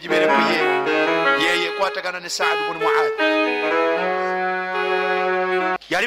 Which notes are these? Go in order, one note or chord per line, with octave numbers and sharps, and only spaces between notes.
D#3 G#3
C#3 G#3
A3
D#3
F#4
C#3
D#3 G#4
E3
C#4
G#4
A4
D#4 G#4
B3
D#3
E3
F#3
G#4
F#4
E4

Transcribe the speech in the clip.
gibere ku ye yeye ekwatagana ne saadu bunu muad yali